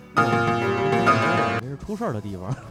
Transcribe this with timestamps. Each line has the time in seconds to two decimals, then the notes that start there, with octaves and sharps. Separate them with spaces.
0.17 A#2 D#6 F6
0.32 A#2
0.47 A#2
0.62 G3
0.77 G3
0.92 A#2
1.06 A2 D#6 F6
1.22 A2
1.37 A2